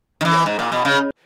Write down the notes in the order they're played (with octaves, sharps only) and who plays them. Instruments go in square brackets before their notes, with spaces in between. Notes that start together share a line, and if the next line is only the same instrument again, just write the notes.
[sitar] D#3
E3
G#2
A#2
B2
C#3